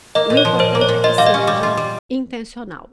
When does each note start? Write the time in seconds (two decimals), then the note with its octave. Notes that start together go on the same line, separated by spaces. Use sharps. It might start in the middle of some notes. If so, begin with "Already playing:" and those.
0.15 A#3 D#5
0.30 A#2
0.37 C#5
0.45 F3
0.59 A#2 C5
0.75 A#3
0.81 C#5
0.89 A#2
1.04 F4 D#5
1.18 G3 F5
1.26 D#5
1.34 C#4
1.47 G3
1.63 F4
1.77 G3